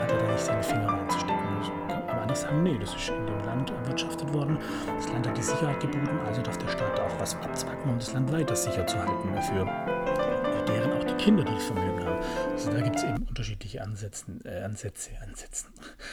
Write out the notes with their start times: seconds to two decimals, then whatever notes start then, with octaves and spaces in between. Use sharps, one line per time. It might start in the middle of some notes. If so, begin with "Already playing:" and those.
Already playing: F1 E2 C3 D5
0.09 E3 C5
0.29 C3 D5
0.48 F1 E5
0.68 D3 F5
0.88 G1 D6
1.09 F2 B5
1.28 G3 A5
1.49 D3
1.68 G1
1.89 F3 F5
2.08 F2 E5
2.28 D3 D5
2.48 F2 C5
2.68 F3
2.88 F2
3.08 E3 B4
3.28 F1
3.48 F2
3.67 B3
3.87 E3
4.08 F1
4.28 E3
4.48 A1
4.68 G2
4.87 A1 A4
5.07 E3
5.28 A1
5.48 A3 B4
5.68 F2
5.88 D3
6.07 F2 C5
6.28 A3
6.48 F2
6.67 C3 D5
6.80 C5
6.87 F1
6.93 D5
7.07 E2
7.28 F1
7.48 C3
7.67 F1
7.87 C4
8.07 A2
8.27 F3
8.40 C5
8.47 F4 D5
8.67 C4 E5
8.78 E5
8.87 A2 F5
9.07 F3 B5
9.28 D2
9.37 G5
9.48 C3
9.67 A3 F5
9.86 F3 B4
10.06 D2 C5
10.19 D5
10.27 B3 C5
10.44 G2 D5
10.56 C5
10.67 F3 D5
10.81 C5
10.86 D4
11.06 B3
11.27 G2
11.46 B3 A4
11.66 G2
11.76 A4
11.87 F3
12.06 E4 B4
12.26 B3
12.36 C5
12.46 G2
12.66 D3 D5
12.81 E5
12.87 E1
12.96 F5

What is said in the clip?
hat er da nicht seine Finger reinzustecken. Aber andere sagen, nee, das ist in dem Land erwirtschaftet worden. Das Land hat die Sicherheit geboten, also darf der Staat da auch was abzwacken, um das Land weiter sicher zu halten für deren auch die Kinder, die das Vermögen haben. Also da gibt es eben unterschiedliche Ansätzen, äh, Ansätze, Ansätzen.